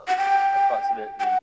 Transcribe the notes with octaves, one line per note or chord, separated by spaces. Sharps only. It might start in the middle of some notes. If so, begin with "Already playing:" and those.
F#5
G5
G5
F#5